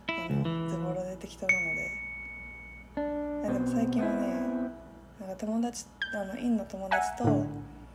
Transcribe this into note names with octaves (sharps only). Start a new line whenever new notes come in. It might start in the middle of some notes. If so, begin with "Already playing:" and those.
E4
C#2
E3
C#7
D4
B2 B3 C4
B3 C4 E4
G6
E5 F#5 G#5 A#5
A2 D3